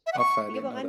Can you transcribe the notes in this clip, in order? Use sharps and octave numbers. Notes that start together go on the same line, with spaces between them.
E5
F#5
C#6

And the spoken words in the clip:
آفرین دیگه واقعا آره.